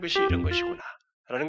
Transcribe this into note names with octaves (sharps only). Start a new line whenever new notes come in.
G4
F2
F4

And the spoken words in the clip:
것이 이런 것이구나라는